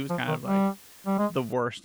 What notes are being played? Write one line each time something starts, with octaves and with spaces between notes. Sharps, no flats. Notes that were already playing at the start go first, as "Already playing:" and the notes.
F3
D#3
G3
G3
G#3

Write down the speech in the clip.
was kind of like the worst